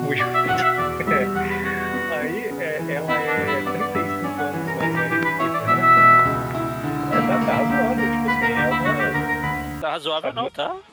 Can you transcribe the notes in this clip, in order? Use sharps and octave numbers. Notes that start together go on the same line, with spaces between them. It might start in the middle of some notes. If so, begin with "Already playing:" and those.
Already playing: B2 F#4
F#4 D5
E5
F#4 F#5
F#5
E5
E2 D5
G3 E5
E2 F#5
B4
B3 F#4
F#4
B3
B3
C#3
E3
B3 E4
D4
G2
E4
B3 D5
D5
G2 E5
E5
C#4 D5
F#5
E3
A#4
E3 A#4
G4
E3 G4
B4
E4 C#5
D5
B2 E5
E5
B2
C#2
E4
D3
A#3 E5
F#4
A#3
E4
D2 G4
A#3 A#4
A#3 B4
A#4
D2 G4
E4
D2 F#4
G4
D2 A#4
A#4
D2 B4